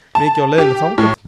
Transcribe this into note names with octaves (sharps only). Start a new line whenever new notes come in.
A5
G4
A2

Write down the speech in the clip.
mikið á leiðinni þangað.